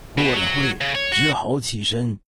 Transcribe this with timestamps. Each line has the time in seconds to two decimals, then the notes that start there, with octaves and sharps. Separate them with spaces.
0.18 B2
0.37 F#3
0.81 C#3
0.95 C#5
1.12 F#4